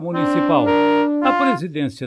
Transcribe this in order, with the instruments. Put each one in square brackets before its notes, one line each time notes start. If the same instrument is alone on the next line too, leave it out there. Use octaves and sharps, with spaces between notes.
[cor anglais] C4 [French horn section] D4
[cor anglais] A#4
F4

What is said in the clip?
Municipal. A presidência